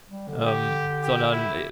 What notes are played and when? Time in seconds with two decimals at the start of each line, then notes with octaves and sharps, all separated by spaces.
0.09 G3
0.28 D3
0.47 G4
1.03 G4
1.32 E4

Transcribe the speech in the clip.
Ähm, sondern